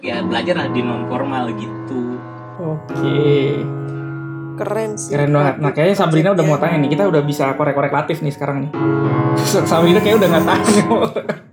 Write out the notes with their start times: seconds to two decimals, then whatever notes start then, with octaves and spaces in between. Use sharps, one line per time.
0.04 G#2
0.13 F#2 A2
0.59 G#2 B2
2.89 C#3 E3
6.58 D3 F#3
8.73 A2 C#3
9.04 G#2 B2
9.58 G#2
9.81 F#2
10.04 G#2
10.26 F#2 A2
10.49 G#2
10.73 G#2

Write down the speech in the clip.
ya belajarlah di non formal gitu Oke. Keren sih. Keren banget. Nah, kayaknya Sabrina udah mau tanya nih. Kita udah bisa korek-korek Latif nih sekarang nih. Sabrina kayak udah nggak tahan nih. mau-